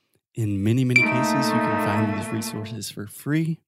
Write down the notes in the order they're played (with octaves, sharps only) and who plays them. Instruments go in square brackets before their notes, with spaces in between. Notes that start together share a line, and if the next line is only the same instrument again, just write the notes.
[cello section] A#2 A3 [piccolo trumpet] D#4 [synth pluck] D7